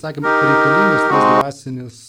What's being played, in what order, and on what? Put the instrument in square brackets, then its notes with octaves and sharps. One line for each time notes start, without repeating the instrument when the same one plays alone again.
[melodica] D#4 G4 A#4
G#3 C4 D#4 F#4